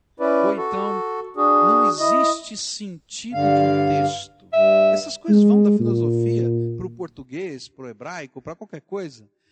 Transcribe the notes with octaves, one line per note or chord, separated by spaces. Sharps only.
C#4 E4 B4 D5
F#4 A4
D4 F#4 G#4
E4 D#5
G2 D3 F5
G2 E5
G#3
A#2